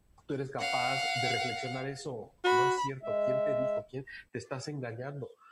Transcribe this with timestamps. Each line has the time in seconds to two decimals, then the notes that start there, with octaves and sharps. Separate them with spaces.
0.60 F5 F#5
2.44 F#4 B5
3.03 G#3 E5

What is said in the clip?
tú eres capaz de reflexionar eso. No es cierto. ¿Quién te dijo? ¿Quién te estás engañando?